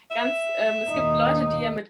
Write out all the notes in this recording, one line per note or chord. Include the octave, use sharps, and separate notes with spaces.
E5
D#2 D#4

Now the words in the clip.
ganz, ähm, es gibt Leute, die ja mit